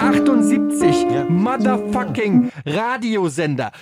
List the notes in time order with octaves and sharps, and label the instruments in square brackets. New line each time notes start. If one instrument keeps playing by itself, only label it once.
[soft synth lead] G#3 [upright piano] D4
[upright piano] F4
[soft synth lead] G#3
B3